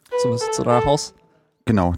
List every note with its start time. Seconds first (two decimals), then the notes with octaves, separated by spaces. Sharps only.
0.12 B4
0.41 A4
0.71 A4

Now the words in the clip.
Zumindest sieht so danach aus. Genau,